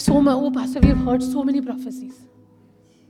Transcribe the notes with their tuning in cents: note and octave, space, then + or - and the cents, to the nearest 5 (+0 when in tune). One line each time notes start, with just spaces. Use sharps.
C4 -35
C4 -40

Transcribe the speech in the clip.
so much, oh, Pastor, we have heard so many prophecies.